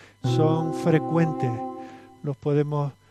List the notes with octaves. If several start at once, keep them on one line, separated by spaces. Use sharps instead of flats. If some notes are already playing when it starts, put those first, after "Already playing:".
B2 C4 E4 F#4